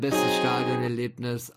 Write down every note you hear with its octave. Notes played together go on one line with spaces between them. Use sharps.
F#3 C4 D#4 G#4